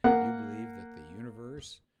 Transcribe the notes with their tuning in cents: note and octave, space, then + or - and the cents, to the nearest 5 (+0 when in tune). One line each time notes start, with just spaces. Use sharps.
A#3 -10 F#5 +0